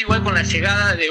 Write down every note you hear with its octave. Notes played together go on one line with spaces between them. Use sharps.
F2 A#2 G3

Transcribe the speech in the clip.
igual con la llegada de